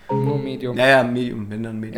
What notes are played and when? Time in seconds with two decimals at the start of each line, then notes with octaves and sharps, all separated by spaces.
0.09 C3 G#3 C#4 G#4 C5 A#5
0.26 A4 A5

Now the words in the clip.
Nur Medium. Ja, ja, Medium, wenn dann Medium.